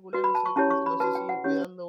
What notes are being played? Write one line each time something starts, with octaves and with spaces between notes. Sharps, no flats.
F#4 B4
B5
A5
C#6
C#4 E4 G4 C#5 A5
C#6
B5
F#4 B4 A5
G5
F#5
C#4 G4 C#5